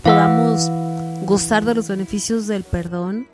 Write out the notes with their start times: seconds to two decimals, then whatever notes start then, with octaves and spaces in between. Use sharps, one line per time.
0.05 E3 F5 F#5 E6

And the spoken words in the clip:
podamos gozar de los beneficios del perdón